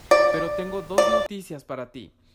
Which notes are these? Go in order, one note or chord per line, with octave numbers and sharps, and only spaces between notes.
D5
D5